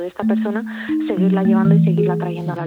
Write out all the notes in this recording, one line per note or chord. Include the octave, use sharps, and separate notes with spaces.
A3
D#4
F#3
A3
E3
G#4